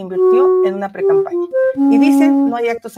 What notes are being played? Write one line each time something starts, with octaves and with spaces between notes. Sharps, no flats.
F#4
G4
F4
C5
C#4
A#4